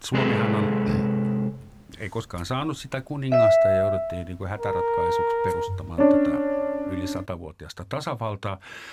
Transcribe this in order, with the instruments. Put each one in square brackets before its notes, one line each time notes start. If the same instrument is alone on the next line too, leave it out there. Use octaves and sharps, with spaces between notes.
[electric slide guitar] C3 G#3 G#4 A4 B4
[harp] E5 E7
[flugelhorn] A#4
[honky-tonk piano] C#4 D4